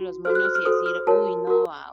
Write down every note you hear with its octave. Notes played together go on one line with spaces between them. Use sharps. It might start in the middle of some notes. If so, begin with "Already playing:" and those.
Already playing: F#4
F#4 A4 C5 F6
F#6
F6
F6
F#4 A4 C5 D#6
F6
F#4 A#4 C#5 A5
F#4 A#4